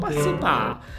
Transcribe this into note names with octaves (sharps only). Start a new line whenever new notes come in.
B1 B2 D3 G3 C4 D4
D3 G3 B3 C4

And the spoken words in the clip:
participar.